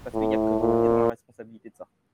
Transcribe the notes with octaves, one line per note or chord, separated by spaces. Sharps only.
A2
A#2